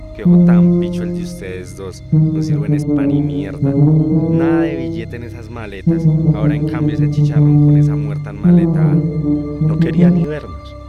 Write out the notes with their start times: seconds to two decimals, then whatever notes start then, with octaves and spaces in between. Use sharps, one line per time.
0.25 F3
2.12 D#3
2.49 D3
2.68 D3
2.87 D3
2.97 C#3
3.08 D3
3.62 C#3
3.77 D3
3.87 D#3
4.12 E3
5.86 E3
6.05 D#3
6.24 D3
6.43 D3
6.61 D#3
6.80 D3
6.98 D3
7.17 D3
7.36 D3
8.44 F3
8.57 E3
8.72 D#3
8.86 D3
9.23 D3
9.60 D#3
9.79 E3
9.97 F3